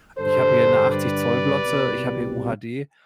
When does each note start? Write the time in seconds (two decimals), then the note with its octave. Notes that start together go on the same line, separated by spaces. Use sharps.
0.18 G2 D3 G3 A4 C5
0.89 B4 D5
1.61 C2 B2 G3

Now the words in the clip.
ich habe hier eine 80 Zoll Glotze, ich habe hier UHD,